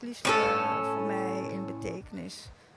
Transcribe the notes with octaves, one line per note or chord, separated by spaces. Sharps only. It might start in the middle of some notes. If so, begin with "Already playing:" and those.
A2 C#4 A4